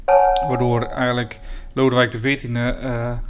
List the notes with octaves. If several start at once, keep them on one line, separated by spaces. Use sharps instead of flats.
C#5 F#5 G#5 A5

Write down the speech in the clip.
Waardoor eigenlijk Lodewijk XIV eh